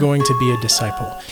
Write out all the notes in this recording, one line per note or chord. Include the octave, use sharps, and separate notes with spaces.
G#4 C#6
C#5 A5
F5
C#5 F#5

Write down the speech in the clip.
going to be a disciple